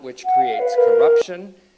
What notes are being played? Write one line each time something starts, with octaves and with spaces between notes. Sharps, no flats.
F#5
F5
B4
A#4